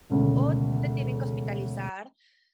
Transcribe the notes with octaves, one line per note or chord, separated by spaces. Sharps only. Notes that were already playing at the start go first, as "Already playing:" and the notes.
E1 D2 C#3